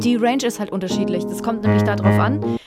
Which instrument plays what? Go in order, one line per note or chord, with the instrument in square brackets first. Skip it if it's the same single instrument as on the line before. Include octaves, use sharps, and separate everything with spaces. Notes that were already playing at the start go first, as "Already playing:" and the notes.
Already playing: [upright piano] D#3 G#3
C#2 B2 G#3
[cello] G#2
G#2
[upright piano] A#2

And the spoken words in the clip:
die Range ist halt unterschiedlich. Das kommt nämlich darauf an.